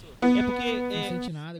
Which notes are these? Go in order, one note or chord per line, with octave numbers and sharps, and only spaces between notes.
B3